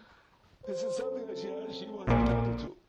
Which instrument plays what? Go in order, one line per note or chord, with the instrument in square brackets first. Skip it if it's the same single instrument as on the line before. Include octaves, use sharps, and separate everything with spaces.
[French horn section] C5
F#2 C4 A4
[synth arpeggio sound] A#1 A#2